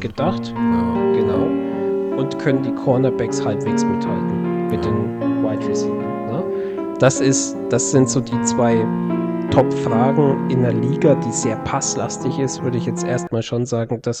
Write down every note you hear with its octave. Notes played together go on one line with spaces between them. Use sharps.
A#2
A#3
G3
C#4
G3
E4
C#4
G3
C#3
A#3
F3
F4
A#2
C#4
G#3
F4
G3
E4
C#4
G3
A#2
A#3
F3
E4
C#3
A#3
F3
C#3
E3
C4
G#3
E3
F3
F4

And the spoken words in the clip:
gedacht. Ja, genau. Ja. Und können die Cornerbacks halbwegs mithalten mit ja. den Wide Receivers. Ne? Das ist, das sind so die zwei Top-Fragen in der Liga, die sehr passlastig ist, würde ich jetzt erstmal schon sagen, dass